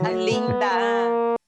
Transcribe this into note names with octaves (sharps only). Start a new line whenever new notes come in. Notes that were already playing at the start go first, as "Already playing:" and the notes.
Already playing: F#3
B3
A#3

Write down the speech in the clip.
A linda.